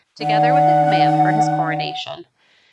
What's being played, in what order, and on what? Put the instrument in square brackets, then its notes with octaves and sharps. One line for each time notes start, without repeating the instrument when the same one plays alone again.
[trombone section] D#3 D4 [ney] F#5